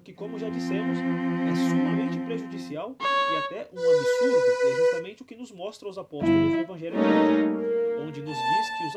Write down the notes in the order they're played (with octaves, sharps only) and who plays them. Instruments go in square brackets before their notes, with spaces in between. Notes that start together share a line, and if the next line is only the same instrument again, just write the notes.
[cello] F3 C4
[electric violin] C#5
[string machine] B4
[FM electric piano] G1 F3 [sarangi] E4
[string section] G3 A3 A#3 C#4 D#4
A#3
A5